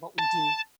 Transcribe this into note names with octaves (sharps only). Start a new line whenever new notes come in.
A5